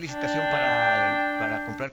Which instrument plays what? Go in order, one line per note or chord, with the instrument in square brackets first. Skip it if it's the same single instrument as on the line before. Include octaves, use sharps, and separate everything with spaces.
[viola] D4 G5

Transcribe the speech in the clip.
licitación Claro. para, para comprar